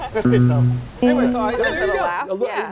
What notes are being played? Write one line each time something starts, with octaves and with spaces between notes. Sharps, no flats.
B2
B3
A6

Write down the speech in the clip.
so anyway, so I, So I there bit you go. laugh, A yeah.